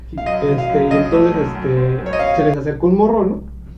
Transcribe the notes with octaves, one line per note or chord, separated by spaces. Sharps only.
F5
F#2 D#5
F#3
F5
F#2
F#2 D#5
A3
F#2
F#2
C4
F#2
C#5
D#5
C#4 F5